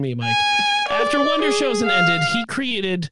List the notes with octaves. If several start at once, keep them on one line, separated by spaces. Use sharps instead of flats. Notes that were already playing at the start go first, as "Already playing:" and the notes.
G#5
D5
G#4
F5